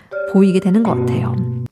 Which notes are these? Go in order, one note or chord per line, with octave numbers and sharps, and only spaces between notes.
G4 C#5 D5 F6
G2 B2 A3 A#3 C4 F#4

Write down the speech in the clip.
보이게 되는 것 같아요.